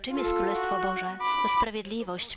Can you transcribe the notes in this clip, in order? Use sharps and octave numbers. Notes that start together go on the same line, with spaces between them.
F4 A4
F#4
B5 D6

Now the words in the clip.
czym jest Królestwo Boże? To sprawiedliwość,